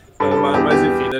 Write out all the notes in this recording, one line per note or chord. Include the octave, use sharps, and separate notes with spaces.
G2 A4
A4
G2
E2 G4
E2 G4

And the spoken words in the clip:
Mas, mas, enfim, né?